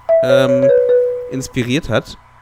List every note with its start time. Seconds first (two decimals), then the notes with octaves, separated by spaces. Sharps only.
0.09 E5
0.30 C#5
0.49 C#5
0.62 C#5
0.69 B4
0.89 B4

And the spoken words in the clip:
ähm, inspiriert hat.